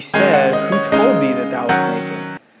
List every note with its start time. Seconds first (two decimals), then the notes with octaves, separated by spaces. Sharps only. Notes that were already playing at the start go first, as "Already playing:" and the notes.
0.14 D#3 G#3 C#4 G#5
0.33 F#5
0.53 D#5
0.72 C#5
0.92 C#3 G#3 D#4 D#5
1.69 D#3 F#3 C#4 F#5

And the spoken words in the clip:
said, Who told thee that thou wast naked?